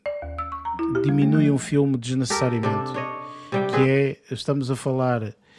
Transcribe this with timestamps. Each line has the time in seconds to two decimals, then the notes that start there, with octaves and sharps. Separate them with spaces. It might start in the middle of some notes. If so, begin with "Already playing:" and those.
0.06 D5
0.22 D#2
0.38 E6
0.52 C#6
0.65 A#5
0.79 E4
0.95 G4
1.09 G3
1.22 A3
1.35 F3
2.30 G4 A4 A#4
2.63 C3 D4 A4
2.94 D4 C#5 D#5
3.52 C3 G3 G5
3.73 C4 G#4 B4